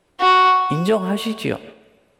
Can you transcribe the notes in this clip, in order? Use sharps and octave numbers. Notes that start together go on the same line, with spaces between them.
F#4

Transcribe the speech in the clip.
인정하시지요.